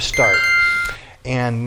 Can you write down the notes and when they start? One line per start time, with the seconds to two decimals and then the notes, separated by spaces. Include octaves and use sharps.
0.14 C7
0.24 G6
0.34 F6
0.44 C7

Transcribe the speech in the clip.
start. And